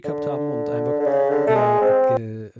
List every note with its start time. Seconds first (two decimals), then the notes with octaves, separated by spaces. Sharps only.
0.05 D3
0.99 D3
1.06 C#3
1.30 D3
1.47 A3
1.55 G#3
1.81 C4